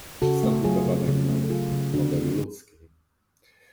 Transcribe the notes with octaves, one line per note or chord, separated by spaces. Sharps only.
C#3 F#4 A4
A3
F#3 F4 G#4
C#3
C#3
A3
A4
F#3 F4 G#4
C#3
D3 D4 F#4
A3